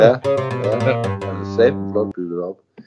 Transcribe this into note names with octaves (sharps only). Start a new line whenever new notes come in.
C#3
C3
B2
A#2
B2
A#2
G2
G2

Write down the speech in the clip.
Ja, ja. Ja. Han er satan flot bygget op.